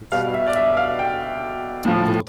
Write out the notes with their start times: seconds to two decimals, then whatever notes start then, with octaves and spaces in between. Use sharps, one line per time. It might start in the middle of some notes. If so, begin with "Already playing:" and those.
0.12 B2 G3 F5
0.34 E5
0.47 D5
0.56 E5
0.77 F5
0.99 G5
1.85 A2 F3